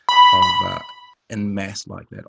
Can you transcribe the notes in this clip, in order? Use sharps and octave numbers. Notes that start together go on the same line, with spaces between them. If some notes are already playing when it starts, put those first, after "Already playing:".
B5
B5